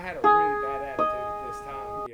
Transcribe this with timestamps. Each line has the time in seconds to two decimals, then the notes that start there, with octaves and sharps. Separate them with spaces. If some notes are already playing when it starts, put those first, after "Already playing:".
0.24 G#4
0.99 D#5